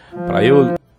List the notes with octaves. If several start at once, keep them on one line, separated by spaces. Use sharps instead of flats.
F3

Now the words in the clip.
para eu